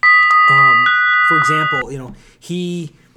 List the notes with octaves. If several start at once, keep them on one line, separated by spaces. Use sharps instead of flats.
D#6 B6
D#6
D#6
F#6
F#6
D#6